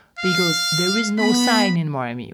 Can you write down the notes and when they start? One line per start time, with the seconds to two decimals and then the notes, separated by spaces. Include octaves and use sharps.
0.19 F5
1.19 B3 B5